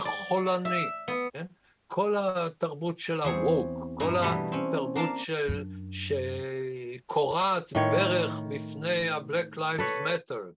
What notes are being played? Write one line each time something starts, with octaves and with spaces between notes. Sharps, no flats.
D5
E5
B3
E2 C4 G#4 C5 C#5
G2 A#2 E4 A#5
B2 E3 G3 A3 B3
C4 C#4
A#3 D4 A#4 F5 A5
F#2 D4
A2 D#3 C#5
A4 B4 C#5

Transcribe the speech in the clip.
חולני, כן? כל התרבות של הווק, כל תרבות של, שקורעת ברך בפני ה-Black Lives Matter,